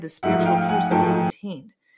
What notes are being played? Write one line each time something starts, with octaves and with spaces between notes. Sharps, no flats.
G#2 F3 A3 E5 F#5
F5 G5
F#5 G#5
G#2 F3 A3 G5 A5